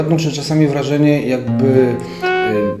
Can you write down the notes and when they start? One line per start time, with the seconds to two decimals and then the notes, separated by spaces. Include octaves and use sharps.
1.47 A#2
1.76 F3 G#4
2.23 F#4
2.54 C5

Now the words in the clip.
odnoszę czasami wrażenie, jakby y,